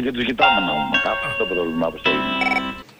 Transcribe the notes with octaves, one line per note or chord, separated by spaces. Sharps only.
C5 F5 G5 A#5
C#5 G6
G3 C4 E4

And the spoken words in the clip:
και τους κοιτάμε να πούμε. Αυτό είναι το πρόβλημα, Αποστόλη μου.